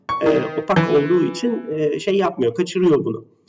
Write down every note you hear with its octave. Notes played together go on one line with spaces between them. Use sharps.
C#6
D#3
E3